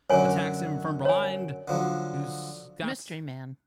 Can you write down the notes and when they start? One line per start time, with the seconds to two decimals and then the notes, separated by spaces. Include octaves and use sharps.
0.10 F#2 D3 F#3 C#5 G#5
1.05 C#5 G#5
1.68 D3 F3 F#3